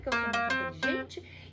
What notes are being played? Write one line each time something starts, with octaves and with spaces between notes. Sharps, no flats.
A#3
A#3
C4
C4